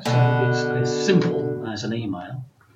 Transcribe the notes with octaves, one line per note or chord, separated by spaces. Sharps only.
B2 D3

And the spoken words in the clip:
So it's as simple as an email